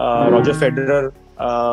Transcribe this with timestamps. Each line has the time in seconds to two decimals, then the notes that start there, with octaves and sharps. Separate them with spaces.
0.15 D3
0.21 C#3
0.27 F#3
0.33 A#2
0.39 D#3